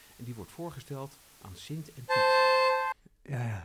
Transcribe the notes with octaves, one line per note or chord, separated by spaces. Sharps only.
C5 A5